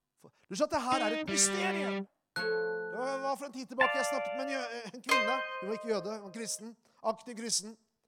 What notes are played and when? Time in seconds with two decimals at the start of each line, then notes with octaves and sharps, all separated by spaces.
0.92 D#4
1.29 G3
2.36 F3 A3 C#5 F#6
3.81 D5 F5 A5
5.09 C5 D#5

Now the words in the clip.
Du skjønner at det her er et mysterium. Det var For en tid tilbake jeg snakket med en, en kvinne. Hun var ikke jøde, hun var kristen. Aktiv kristen.